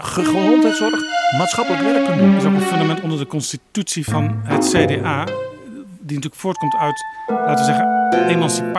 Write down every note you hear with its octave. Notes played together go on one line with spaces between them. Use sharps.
D#4
F#6
F5
C#4
G3
F#4
A2 A#3
A#3 C4 D#4 E4 F#4 G#4
G#2 C3 E3 F#3 A#3 D#4
C5
A5
A3 A#4 B4 F#5
B2 F3 G5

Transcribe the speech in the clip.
gezondheidszorg, maatschappelijk werk kunt doen. is ook een fundament onder de constitutie van het CDA, die natuurlijk voortkomt uit, laten we zeggen,